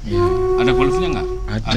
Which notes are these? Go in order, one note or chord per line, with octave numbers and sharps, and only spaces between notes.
F4
F#4